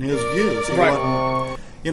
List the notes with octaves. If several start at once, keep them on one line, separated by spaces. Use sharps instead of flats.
A#4 D5
C3 C#6